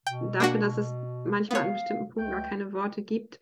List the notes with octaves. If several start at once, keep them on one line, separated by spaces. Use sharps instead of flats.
B2 G5
A#3 D4 F#4
B3 C#5 F5
C#2 A3 G5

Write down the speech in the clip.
dafür, dass es manchmal an bestimmten Punkten gar keine Worte gibt.